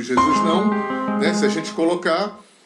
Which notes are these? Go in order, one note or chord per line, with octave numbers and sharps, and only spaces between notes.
C4 C6
G#3
G#3
G4
C4
G#3
G#3